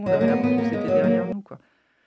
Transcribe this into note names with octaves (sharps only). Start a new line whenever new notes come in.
F#3
G#3
A#3
B3
B3
A#3
G#3
F#3
A#3